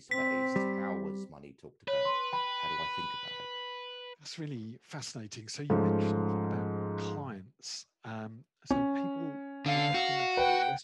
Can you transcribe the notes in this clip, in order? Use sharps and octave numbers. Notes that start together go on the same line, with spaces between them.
C4 B6
G3
B4 C#5
C6
G5 B5
G#2 F3 A3 C#4
C#4
D3 F5
F#4
B4 F#5 G5